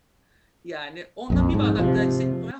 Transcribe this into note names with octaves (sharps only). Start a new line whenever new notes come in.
A#1 F2
G#2
C3 F3